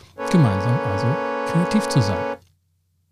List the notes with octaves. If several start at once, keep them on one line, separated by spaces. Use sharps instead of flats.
A#3 C#4 A4 B4 C#5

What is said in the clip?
gemeinsam also kreativ zu sein.